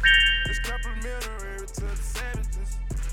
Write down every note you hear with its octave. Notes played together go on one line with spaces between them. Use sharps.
G6 A6 A#6 C#7 F7 G7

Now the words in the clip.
It's complimentary to the sandwiches.